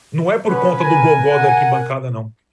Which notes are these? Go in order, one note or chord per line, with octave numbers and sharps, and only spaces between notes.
B3 C#4 B4
A#4 G#5
F#5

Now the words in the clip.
Não é por conta do gogó da arquibancada, não.